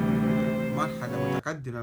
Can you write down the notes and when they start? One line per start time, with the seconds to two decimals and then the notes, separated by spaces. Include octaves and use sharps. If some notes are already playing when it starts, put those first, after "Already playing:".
Already playing: D2 C3 E3 G3
0.24 C5
1.07 C#3 F#3 B3 C#5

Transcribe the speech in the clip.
آه، مرحلة متقدمة